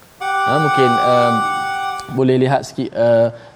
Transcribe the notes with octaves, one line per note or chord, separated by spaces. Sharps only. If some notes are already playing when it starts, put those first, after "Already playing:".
G4 F#5 D6